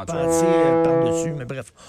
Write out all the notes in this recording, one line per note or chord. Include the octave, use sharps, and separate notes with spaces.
E3